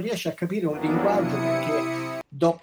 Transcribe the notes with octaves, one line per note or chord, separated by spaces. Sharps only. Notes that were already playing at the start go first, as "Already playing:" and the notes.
F2 E3 F#3 A#3 B3 D4
C3 E4 D#6 C#7